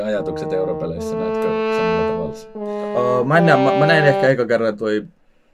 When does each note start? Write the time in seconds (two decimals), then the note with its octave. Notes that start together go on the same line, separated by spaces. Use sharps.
0.17 D#3
0.97 A3
2.56 G#3
3.35 G3